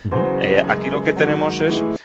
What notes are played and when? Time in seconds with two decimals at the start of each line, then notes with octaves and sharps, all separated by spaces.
0.11 E2 C#3 F#3 C5
0.64 F#2 C#3 G#3 G#4
1.16 G#2 D#3 F#3
1.69 A2 E3 G#3 G#4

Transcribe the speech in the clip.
Eh, aquí lo que tenemos es,